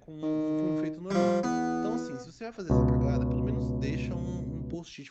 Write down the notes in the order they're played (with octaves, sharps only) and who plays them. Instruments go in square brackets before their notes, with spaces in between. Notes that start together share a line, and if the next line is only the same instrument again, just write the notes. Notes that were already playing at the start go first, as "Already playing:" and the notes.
[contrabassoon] D#3
[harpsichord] F3 G3
[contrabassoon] E2 [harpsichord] B3
[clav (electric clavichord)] C#2 B2